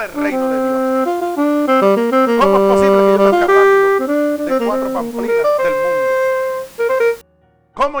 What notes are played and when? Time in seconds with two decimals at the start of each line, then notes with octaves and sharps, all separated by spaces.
0.16 D4
0.31 C4
1.06 F4
1.21 F4
1.37 D4
1.67 C4
1.82 G3
1.96 A#3
2.12 C4
2.27 A#3
2.42 G3
3.17 G3
3.32 F4
3.48 G4
4.00 C4
4.08 D4
4.38 D4
4.49 C4
4.60 A#3
4.72 C4
4.98 A#3
5.13 A#3
5.28 A#4
5.44 D5
5.58 C5
6.79 A#4
6.89 C5
7.00 A#4